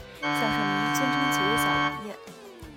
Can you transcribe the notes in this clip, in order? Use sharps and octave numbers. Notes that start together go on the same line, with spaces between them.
D3 C#6 G6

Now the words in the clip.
相声迷尊称其为“小王爷”。